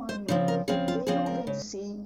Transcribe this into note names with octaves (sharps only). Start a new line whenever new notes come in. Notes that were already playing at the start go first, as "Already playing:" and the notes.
C5
C#3 F3 C4 C5
A#4
C#3 F3 C4 G#4
F4
C#3 F3 C4 G#4
A#4
C#3